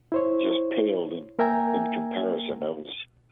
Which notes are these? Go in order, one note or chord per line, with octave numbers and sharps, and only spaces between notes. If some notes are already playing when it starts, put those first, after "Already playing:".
E4 C5 C#5
A#3 A#4 E5 G5 G#5 A#5